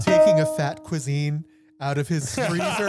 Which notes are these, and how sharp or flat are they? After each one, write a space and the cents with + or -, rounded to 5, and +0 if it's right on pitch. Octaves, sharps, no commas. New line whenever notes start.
D#4 +0 E5 +0